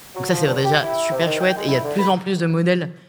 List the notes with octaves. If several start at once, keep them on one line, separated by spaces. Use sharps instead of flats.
F#3
F3
G2
G4
E4
C3
D#3
G5
G#3
E4
D3
B5